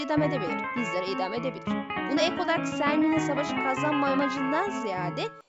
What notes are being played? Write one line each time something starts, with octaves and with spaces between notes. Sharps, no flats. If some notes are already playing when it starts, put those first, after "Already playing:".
Already playing: C#5 E5
D#3
F#4
G#4
G#3 C#4 A4
C5
E3 A4 C#5
C4
E3
G#3 C#4
G#4
F#3 D#4 F#4
C#4 E4
A3 C#4
D#4
E3 C#4
C#4
A3 C4 D#4
D#4
G#4
D#3 D#4 F#4
E4 G#4
G#3 C4
F#4 A4
C#3 G#4 C5
G#4 C5
F#3 C4 C5 D#5
G#4 C5
E3 A4 C#5
A3 C4
D#3